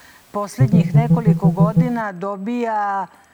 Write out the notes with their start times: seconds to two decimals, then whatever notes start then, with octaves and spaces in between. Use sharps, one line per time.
0.60 C3
0.72 F3
0.76 E3
0.94 D3
1.10 E3
1.26 E3
1.44 E3
1.59 E3
1.76 E3